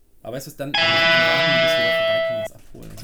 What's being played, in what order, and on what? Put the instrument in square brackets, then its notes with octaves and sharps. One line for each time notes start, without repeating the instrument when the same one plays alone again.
[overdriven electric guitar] E5 G#5